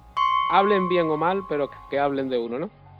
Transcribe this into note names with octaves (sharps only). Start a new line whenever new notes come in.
C6 C#6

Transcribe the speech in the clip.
hablen bien o mal, pero que hablen de uno, ¿no?